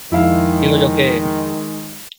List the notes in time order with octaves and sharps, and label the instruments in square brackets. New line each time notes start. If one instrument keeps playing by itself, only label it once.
[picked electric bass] F2 [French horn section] D#3 G#3 [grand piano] E4 F5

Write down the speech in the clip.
digo yo que,